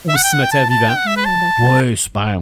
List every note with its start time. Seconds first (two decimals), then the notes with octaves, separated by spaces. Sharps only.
0.09 E5
0.16 F#5
0.24 G5
0.33 F#5
0.43 G5
0.52 A5
0.70 A5
0.89 G5
0.97 F#5
1.07 E5
1.17 B4
1.25 A5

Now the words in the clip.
Au cimetière vivant. Ah, d'accord. Ouais, super.